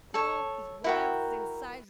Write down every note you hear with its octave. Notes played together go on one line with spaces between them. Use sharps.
A4 C#5
E4 F#4 A#4 G5